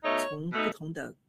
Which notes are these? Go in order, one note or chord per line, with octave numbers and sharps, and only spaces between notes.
B2 A3 D#4 C#5
B2 A3 D#4